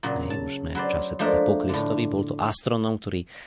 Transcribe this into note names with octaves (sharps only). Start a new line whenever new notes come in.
A#2 C#3 F#3
A5
F#3 B4 C5 D5
F3 G#3 A3 D4 A4 A#4
A2 D3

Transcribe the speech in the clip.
Hej, už sme v čase teda po Kristovi. Bol to astronóm, ktorý